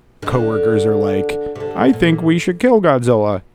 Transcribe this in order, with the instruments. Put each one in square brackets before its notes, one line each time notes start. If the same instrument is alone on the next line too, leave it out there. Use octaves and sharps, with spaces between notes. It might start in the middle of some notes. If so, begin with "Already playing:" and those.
[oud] D#3
D3
C3
D3
A#2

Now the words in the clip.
coworkers are like, I think we should kill Godzilla.